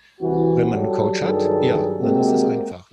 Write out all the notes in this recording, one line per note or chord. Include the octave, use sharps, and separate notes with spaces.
C2 C3 E3 F#4
F#3 G3 A4
G2 D#3 F#3 G3 G#4 A4
C3 G#3 A#3 C4 F#4 G4